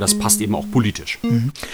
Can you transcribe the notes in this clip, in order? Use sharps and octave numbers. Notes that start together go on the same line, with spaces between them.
G#3
A#3